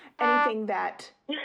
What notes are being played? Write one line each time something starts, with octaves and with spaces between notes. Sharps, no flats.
D4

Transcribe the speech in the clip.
anything that